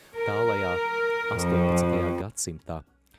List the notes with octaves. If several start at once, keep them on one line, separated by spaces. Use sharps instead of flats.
A#4
F2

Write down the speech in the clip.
tālajā 18. gadsimtā.